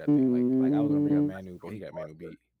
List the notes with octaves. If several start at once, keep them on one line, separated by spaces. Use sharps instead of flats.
D3
C3
B2
C3
D3
D3
D3